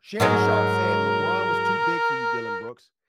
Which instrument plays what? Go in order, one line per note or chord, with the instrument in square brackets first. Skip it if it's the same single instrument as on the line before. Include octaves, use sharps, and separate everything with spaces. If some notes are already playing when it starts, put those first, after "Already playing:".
[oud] G#2 F#3 G#3 [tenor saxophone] A#4